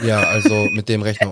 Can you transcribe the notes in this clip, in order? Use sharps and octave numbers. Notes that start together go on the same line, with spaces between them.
D#7